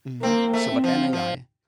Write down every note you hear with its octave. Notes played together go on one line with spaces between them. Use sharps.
A#3 C4
A3
C4
F3
F3